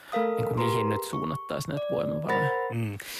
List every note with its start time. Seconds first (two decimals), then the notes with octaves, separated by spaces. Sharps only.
0.12 A3 A4 A#4 F5 D#6
0.58 G4 G#4 A#4 B4 A#5 C6
1.13 C#6
1.77 D5
2.28 A#4 C5 F#5 B5 A6 A#6